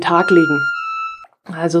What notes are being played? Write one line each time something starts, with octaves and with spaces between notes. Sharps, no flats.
F6
E6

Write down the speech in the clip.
Tag legen. Also